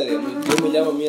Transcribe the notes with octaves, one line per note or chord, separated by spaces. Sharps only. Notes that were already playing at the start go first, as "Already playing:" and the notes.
D4
C#4
D4
E4
C#4
C#4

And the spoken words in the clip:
digamos, Dios me llama a mí